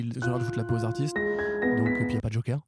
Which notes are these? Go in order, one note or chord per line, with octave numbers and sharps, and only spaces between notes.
F4 F#6
F4
G#3 A#6
G#6
B3 A#6
B6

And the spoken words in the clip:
Ils ont l'air de foutre la paix aux artistes. Donc, et puis il y a pas de Joker.